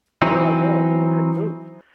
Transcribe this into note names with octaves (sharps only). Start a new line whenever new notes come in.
E3 F#3 C4 D#4